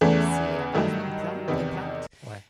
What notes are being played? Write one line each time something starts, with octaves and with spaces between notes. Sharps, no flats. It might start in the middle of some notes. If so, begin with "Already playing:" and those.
E2 C#3 E3 A3
G2 D#3 F#3 A3
E2 C3 D#3 B3